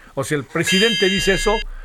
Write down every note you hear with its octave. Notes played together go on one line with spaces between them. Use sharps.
G#6 C7 E7 F7 G7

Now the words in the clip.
O sea, el presidente dice eso,